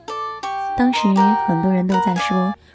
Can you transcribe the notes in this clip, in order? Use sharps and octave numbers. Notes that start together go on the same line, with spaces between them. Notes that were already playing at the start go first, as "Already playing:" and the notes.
A4 D5
G4 G5 C#6
A#4 D#5 C6
G4 A#4 F#5 G5
A#4 F#5 B5
D5 F5 G#5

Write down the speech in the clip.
当时很多人都在说。